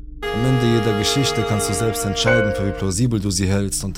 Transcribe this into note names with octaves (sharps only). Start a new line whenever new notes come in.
A#3 G#4
C5 F#6 C#7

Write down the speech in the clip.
Am Ende jeder Geschichte kannst du selbst entscheiden, für wie plausibel du sie hältst und